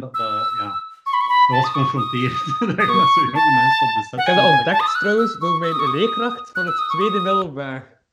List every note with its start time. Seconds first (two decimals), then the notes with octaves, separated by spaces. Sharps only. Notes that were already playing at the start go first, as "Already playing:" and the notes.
0.14 E6
1.06 C#6
1.13 B5
1.21 C#6
1.29 B5
1.52 A5
1.64 D#6
1.75 C#6
1.97 D#6
2.80 D#6
2.89 C#6
3.35 A5
4.18 F#5
4.27 G#5
4.73 A5
4.80 D#6
4.88 E6
4.95 F#6
5.18 E6
5.41 C#6
5.64 E6
5.72 D#6
5.79 C#6
5.87 D#6
6.55 F#6
6.67 E6
6.78 D#6
6.90 C#6
7.01 D#6